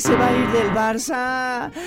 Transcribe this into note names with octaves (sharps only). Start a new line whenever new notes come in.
E2 G#2 C3